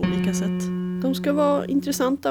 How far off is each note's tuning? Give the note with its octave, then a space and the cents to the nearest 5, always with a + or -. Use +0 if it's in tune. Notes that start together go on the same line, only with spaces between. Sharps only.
F#3 -40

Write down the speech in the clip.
olika sätt. De ska vara intressanta